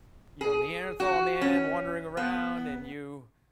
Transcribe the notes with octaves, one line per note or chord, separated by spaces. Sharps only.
G#4
F#4
C#4
B3